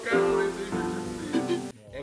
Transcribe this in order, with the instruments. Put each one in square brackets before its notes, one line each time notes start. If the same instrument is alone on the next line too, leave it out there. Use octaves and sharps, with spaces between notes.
[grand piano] F3 C4 F4 A4 D5 [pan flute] G4
[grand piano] G2 F3 B3 F4 A4
[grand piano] C3 G3 B3 D4 A4 [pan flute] E4
[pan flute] F4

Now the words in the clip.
cara falou isso aí, meu, juro pra vocês. É